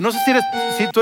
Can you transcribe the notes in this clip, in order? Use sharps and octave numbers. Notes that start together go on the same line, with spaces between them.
G5
A#3 F#5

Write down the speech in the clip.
no sé si, eres, si tú